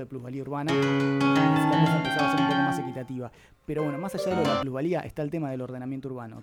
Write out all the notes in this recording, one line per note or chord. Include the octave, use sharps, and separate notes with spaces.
C#3
B4
B4
C#4
D#3
A5
E3
F5
G5
C#4
F3
G5
C5 C#5
G4 A#4 D5
F#2 A3 D#4 F#4 A#4 F#5 F6
C4 D4 D5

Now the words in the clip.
de plusvalía urbana Así la cosa empezaba a ser un poco más equitativa. Pero bueno, más allá de lo de la plusvalía, está el tema del ordenamiento urbano,